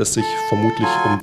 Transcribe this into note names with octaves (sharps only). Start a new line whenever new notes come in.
A4
F#3 F4 G#5